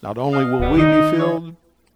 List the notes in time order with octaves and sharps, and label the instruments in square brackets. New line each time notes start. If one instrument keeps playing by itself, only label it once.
[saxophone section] D#5 F5
[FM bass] D1 [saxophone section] G3 B3
[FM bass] D#3 [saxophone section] D#4
[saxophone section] D4 G#4 C#5